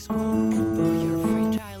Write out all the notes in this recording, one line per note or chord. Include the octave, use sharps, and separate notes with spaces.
A3
A2
A2
E3
E3
A3